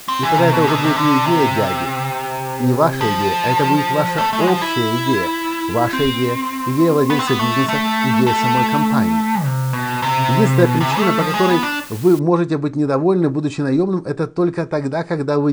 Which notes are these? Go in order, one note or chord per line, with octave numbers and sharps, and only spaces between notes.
C4
E3
C3
B2
C3
B2
C3
D3
C3
F3
A3
A3
G#3
F3
E4
C4
B3
C4
B3
A3
A3
A3
C3
B2
C3
B2
C3
A3
F3
G#3
B3
D4